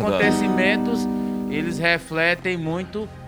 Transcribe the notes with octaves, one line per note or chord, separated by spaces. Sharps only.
G3 B3 D#4 B4 D#5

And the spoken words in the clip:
acontecimentos, eles refletem muito